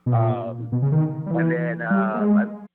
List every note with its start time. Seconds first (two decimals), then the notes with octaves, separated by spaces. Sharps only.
0.06 B2
0.13 A#2
0.72 B2
0.82 C#3
0.92 D#3
1.26 G3
1.31 E3
1.90 G3
2.14 A#3
2.19 G#3